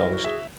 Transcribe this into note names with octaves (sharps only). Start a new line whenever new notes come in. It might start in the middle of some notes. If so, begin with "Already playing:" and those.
Already playing: E4 A#4 E5
F#4
G#4 E5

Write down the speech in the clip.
Angst.